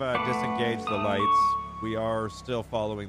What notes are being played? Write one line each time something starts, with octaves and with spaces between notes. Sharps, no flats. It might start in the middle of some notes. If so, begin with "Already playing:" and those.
A3 B4 F#5 D6
A3 D#6
C#6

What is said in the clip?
uh, disengaged the lights. We are still following